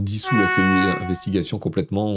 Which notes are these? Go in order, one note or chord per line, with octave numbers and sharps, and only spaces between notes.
F#4